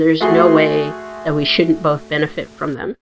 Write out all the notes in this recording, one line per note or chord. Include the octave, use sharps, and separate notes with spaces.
A3 F#4 G#4 C6